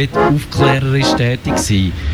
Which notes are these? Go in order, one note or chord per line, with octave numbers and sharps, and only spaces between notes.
E3 A3 C#4 F4 G#4
E3 A3 C#4 F4 G#4
A#2 F#3 A3 C4 D#4
A#2 F#3 A3 C4 D#4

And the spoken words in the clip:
aufklärerisch tätig sein